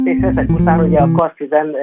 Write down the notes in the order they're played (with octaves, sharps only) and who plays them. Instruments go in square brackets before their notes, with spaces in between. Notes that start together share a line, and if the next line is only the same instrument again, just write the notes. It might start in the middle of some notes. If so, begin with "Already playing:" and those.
Already playing: [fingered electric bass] C4
B1 A2
E3
A1 A2 F3
C3 E3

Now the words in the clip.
és ezek után ugye a karszűzen